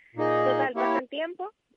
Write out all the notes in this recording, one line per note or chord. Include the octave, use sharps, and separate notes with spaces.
A#2 A#3 D#4 G#4 D#5
A#3 E4 G4 C#5